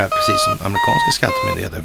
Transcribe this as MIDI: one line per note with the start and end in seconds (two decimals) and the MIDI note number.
0.12 0.53 75
0.75 1.11 82
1.29 1.54 72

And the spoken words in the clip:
här, precis som amerikanska skattemyndigheten